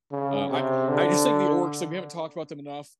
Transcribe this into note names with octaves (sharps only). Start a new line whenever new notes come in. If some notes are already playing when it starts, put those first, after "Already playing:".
C#3
C3
D3